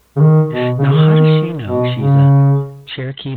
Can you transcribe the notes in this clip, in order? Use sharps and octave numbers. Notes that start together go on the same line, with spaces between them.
C#3
D#3
B2
C#3
D#3
B2
C#3